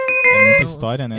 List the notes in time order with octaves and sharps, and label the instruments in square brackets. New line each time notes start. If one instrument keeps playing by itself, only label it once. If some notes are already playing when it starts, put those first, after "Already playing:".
Already playing: [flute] C5
[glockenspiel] D#7
[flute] B4 [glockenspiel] C7
[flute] C5
[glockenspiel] C7
[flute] C#5